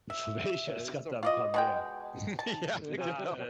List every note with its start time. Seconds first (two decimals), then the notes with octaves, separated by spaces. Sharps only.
0.10 E5
1.23 F4 D5 D#5
1.54 B2 G#3 G5
2.39 A5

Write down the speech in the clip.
Für welcher? Es gab da ein paar mehr. ja, genau.